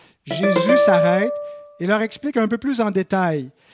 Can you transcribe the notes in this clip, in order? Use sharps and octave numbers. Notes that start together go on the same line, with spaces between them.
E5
D5
C5
D5